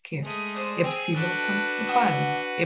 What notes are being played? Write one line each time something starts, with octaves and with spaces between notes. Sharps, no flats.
G#3 A3 D#6
C5 D5
C4 G#4
D4 F#4 A4 B4
F#5 D#6 E6